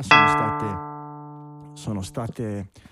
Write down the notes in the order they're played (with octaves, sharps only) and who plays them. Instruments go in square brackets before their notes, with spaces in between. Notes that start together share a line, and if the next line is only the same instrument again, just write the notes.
[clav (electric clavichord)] D3 E5 G#5